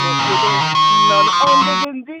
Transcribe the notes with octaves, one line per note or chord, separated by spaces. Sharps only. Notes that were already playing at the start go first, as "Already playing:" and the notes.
Already playing: C#3
A#2
C3
C#3
D#3
D#3
F#3
F3
F3
F#3